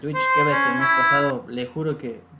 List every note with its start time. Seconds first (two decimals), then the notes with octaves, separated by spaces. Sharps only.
0.14 C5
0.51 C#4
0.80 E4